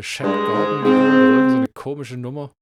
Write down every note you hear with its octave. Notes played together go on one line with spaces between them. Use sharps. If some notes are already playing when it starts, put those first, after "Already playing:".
G2 G#3
G#2
G#2 C4